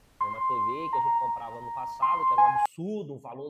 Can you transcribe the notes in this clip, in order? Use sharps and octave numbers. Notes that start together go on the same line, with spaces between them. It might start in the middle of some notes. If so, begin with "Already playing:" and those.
C6
A#5
C6
G#5